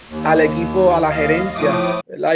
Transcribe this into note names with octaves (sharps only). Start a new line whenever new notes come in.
D#2
D#2 D#5 F5
A2 F3 A3 D6 D#6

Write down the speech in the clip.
al equipo, a la gerencia, ¿verdad?